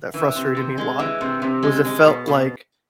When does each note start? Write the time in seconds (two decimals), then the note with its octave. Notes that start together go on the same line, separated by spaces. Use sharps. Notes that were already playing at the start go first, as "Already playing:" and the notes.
0.14 E3
0.35 C3
0.57 C3
0.78 G#3
0.99 E3
1.21 C3
1.42 C3
1.63 G#3
1.85 G#3
2.06 B2
2.28 B2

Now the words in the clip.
that frustrated me a lot was it felt like